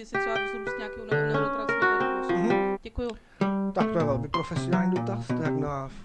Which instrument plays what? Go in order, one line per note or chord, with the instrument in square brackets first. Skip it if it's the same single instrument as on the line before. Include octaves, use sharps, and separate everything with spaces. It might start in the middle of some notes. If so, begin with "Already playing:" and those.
[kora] G4
G5
B4
D3
C#4
A#4
F#4
C4
F3
G3
[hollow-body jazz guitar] G3
A3
A#2
C6
C3
F#3
A#2
B2
C3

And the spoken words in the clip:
jestli třeba vzrůst nějakého neurotransmiteru v mozku. Mm-hmm. Děkuju. Tak to je velmi profesionální dotaz, to je jak na